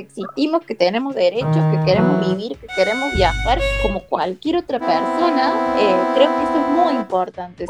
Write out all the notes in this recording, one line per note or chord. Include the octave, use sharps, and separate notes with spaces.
D#3
E3 F#3
F#5
G1 A#2
C#5
B3 C4 E4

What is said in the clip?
existimos, que tenemos derechos, que queremos vivir, que queremos viajar como cualquier otra persona, eh, creo que eso es muy importante,